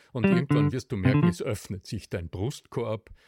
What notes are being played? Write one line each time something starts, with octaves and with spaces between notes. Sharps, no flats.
G3
F3
D3
C3
D3
F3